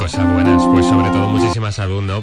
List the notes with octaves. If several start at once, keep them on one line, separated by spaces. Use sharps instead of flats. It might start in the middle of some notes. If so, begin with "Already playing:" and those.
C4 D4
F3
F3
A#4
F3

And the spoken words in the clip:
Cosas buenas, pues sobre todo muchísima salud, ¿no?